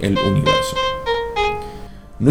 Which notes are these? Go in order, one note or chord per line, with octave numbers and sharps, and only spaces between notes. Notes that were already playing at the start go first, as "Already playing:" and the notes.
C5
C5
C5
A#4
G#4